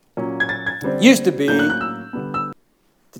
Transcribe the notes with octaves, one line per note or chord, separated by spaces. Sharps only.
A#2 F#3 A#3 C#4
G#6
A6
G#6
D3 G3 C4
A2 F#3 A#3 C#4 G6
F#6
F#6
E6
D3 G3 B3
E6